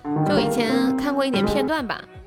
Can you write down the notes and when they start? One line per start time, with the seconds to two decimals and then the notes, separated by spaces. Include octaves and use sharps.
0.05 D3
0.16 D#3
0.26 G3
0.37 A#3
0.69 C4
1.34 G3
1.44 G#3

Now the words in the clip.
就以前看过一点片段吧。